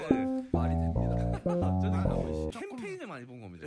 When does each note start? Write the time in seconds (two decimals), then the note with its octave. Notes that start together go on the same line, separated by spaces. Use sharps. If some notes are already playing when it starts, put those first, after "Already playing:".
0.10 C4
0.53 E2
0.95 A#1
1.46 F3
1.61 F#2
2.04 F1
2.23 D#2